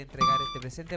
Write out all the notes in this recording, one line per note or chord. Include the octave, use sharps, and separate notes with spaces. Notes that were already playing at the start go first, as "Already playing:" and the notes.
D6